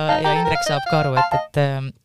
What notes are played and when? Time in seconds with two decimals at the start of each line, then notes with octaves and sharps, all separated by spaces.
0.09 D#4 F5 A5
0.24 G4 G5 A#5
0.35 A4
0.45 A#4
0.55 F5
0.66 D#5
0.76 G5
0.86 F5
1.17 F5 A5 C6
1.32 D#5 F5 A5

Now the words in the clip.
ja Indrek saab ka aru, et, et